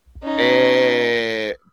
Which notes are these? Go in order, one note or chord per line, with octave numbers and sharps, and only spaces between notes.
C#4 D#4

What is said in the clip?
eh,